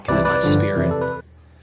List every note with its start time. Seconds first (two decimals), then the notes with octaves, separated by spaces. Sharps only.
0.08 C2 C3 E3 B4 D5
0.25 B4 D5
0.43 G2 D3 F3
0.76 F2 C3 E3
0.91 A4
1.01 B4